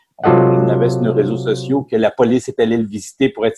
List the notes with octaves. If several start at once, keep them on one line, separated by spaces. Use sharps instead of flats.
C3 F#3 F4 A4 D#5 F#5